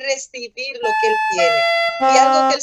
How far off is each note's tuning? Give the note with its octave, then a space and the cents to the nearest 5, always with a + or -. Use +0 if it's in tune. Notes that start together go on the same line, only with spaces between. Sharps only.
A5 -25
E5 +45
C4 +25